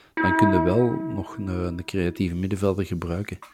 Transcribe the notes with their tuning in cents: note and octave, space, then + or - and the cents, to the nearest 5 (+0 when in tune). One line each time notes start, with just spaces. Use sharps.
E4 -35